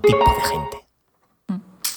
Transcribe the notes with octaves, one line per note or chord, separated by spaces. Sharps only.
G#4
C#5
A#5